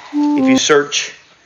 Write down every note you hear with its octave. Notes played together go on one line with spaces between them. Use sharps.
D4
C4